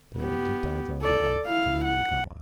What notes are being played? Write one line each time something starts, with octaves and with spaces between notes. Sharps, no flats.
B3 G4
A4 D5
E4 F5
F#5